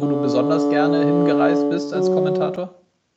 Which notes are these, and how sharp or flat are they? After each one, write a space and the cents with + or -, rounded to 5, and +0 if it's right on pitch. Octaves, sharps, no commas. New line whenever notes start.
D3 -30
F#3 +0